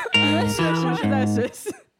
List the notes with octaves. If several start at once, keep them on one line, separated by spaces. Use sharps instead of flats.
G#2 A#4
E3
G#2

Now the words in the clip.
你们确实是在学习。